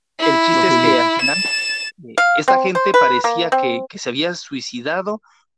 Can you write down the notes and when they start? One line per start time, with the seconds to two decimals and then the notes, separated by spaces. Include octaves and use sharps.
0.20 E4
1.21 A6 E7
2.18 F5
2.48 C4
2.75 C5
2.94 B4
3.24 A#3
3.52 C4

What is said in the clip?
el chiste es que al final eh, esta gente parecía que, se había suicidado